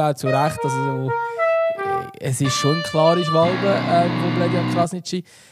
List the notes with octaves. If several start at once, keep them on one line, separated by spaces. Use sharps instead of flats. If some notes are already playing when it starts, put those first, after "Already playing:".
D#5
A#4
A#4
E5
G4
D5
B1 C#4